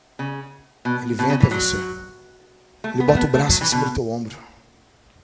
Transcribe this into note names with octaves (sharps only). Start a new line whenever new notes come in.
C#3
B2
B2
C#3
E3
F#3
A3
B3
A3
B3
A3
F#3
E3
B2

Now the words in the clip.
Ele vem até você, Ele bota o braço em cima do teu ombro,